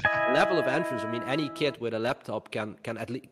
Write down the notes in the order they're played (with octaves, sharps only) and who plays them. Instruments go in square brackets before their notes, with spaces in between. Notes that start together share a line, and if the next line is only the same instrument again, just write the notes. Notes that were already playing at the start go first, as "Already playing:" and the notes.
[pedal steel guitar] E4 D#5 G#5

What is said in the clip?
the level of entrance i mean any kid with a laptop can can at least